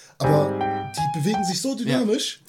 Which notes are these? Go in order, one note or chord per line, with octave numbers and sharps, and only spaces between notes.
G#2 G3 C4 G#5
G5
G#5
G5